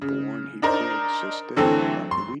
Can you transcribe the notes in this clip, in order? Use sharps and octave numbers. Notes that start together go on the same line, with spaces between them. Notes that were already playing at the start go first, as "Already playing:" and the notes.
C#3
D4 D#4 A#4 C5
D3 E3 F#3 A3 C4 A4
C6